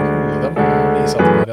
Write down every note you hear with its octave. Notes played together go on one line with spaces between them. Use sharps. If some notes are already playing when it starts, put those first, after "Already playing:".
Already playing: D2 D3 G#3
D2 D3 G#3 A4
F#2 E3 A3 G#4 B4